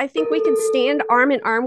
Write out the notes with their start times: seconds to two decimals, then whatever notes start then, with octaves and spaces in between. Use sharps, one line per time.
0.17 A#4
0.32 A4
0.45 A4
0.59 A4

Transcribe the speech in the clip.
I think we can stand arm in arm